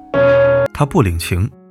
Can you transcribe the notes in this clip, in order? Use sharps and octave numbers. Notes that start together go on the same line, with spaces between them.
E1 C#4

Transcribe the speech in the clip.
他不领情，